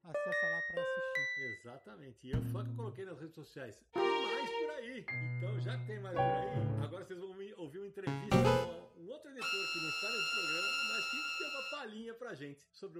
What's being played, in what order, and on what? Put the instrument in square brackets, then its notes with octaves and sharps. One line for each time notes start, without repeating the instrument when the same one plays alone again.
[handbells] D5
A#6
C5
B6
[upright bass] A#2 C4
[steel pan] F4 G4 [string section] A#4
[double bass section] B2 [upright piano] C7
[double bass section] B1 C3 [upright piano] B4 C#5 G5
[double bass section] D2 A2 C#3
[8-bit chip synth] C#3
[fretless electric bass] E1 B2 A#3 [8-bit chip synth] F#3 G3 G4 [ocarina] C5
[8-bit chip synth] G#4 A4 B4
[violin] E6 F6